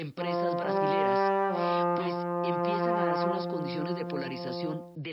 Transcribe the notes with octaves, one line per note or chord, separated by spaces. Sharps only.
F3
G3
F3
F3
F3
F3